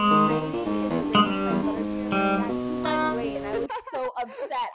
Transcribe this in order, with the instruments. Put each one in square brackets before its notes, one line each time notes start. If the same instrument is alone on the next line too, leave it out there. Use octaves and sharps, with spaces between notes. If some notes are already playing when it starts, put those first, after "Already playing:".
Already playing: [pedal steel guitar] G#3
[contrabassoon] D#3
D#3
D#3
A#2
G#2
E2
G2
[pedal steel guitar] G#3
G3
[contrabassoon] E2
G2
G#2
[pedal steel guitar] G3
[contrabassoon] B2
[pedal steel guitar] D#4
[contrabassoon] C#3